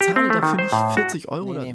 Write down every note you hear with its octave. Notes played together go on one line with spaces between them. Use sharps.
G4
C4
A3
D#3
C5
A2
F#4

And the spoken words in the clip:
zahle dafür nicht 40 Euro nee, oder nee.